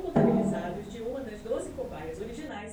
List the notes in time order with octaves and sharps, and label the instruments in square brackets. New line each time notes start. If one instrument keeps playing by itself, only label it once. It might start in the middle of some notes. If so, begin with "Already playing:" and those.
[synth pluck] D#3 G3 G#3 A#3 E4